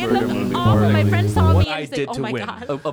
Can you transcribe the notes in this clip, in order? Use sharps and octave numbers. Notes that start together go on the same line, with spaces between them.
B2
A2
G#2
F#2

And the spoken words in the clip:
Murder looked movie, awful. horror My movie. friend saw What me and I did like, to "Oh my win." god." A, a